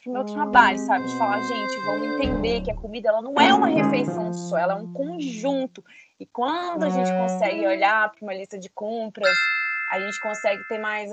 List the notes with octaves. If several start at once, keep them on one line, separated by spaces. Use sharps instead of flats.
G#3
C4 G4
B2 C5
D3
D1 F#3
A3 A#3 C#4 F4 F#4
D#3 G#3 C#4 G#4
F3
F#3
E4
E6 F6 G6 A6 C7 E7